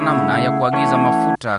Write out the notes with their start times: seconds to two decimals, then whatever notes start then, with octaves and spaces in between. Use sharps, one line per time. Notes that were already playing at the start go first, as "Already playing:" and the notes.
Already playing: C#3 A3 E4 C#5 E5
0.12 F#5
0.33 E5
0.52 F#5
0.72 E3 A3 C#4 E4 C#5 A5
1.00 F#5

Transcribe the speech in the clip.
namna ya kuagiza mafuta